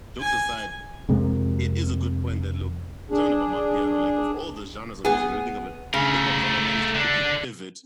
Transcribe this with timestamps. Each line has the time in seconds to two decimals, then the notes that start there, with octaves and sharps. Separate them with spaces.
0.20 G#5
1.09 F2 C3 G#3 A#3
3.10 D4 G#4
5.05 B3 G#4
5.94 C#3 A3 A#4
6.95 D3 D4